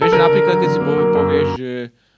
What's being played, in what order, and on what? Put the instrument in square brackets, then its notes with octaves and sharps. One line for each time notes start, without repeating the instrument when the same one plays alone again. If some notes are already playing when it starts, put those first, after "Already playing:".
[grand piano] A4
[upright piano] D3 [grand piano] A#4
[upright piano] D3
F#3
D3
A#3
F#3
F#2
A#3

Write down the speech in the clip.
Vieš, že napríklad, keď si povie, povieš, že,